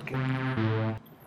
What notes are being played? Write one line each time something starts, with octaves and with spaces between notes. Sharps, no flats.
C3
A2